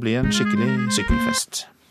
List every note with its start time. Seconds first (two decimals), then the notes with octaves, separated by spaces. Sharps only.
0.23 G#3 D#4
0.34 F4
0.45 G#4
0.56 C5
0.67 A#4
0.77 G#4
0.87 C5
0.98 A#4
1.09 A#3 C5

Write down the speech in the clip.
å bli en skikkelig sykkelfest.